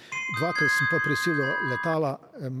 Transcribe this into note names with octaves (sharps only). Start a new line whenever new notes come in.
C6 C7 D#7
D#6 G6
C6 G#6 C7
D#6 G6
C6
D#6 G6
G6
B5 G#6
D6 G6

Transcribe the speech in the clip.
Dvakrat sem pa prisilil letala,